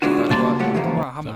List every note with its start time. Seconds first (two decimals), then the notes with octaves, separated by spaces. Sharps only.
0.02 B2 F#3 G#3 D4 F4 F#4
0.31 C#3 G3 A#3 A5 C6
0.59 C#2 A2 F#3 G4 F#5
0.74 G#2 C#3 E3 F3 A#3